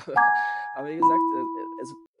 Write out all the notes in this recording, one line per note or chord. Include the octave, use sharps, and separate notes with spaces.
F#5 G#5 A#5 D6 G#6
E4 B5